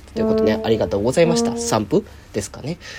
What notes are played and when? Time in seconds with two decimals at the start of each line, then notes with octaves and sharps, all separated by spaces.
0.16 A3
1.25 A#3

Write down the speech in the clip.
ということでね、ありがとうございました。散布ですかね。